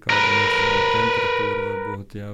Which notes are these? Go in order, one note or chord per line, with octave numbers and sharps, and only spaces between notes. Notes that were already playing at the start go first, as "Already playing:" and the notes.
A#4 B4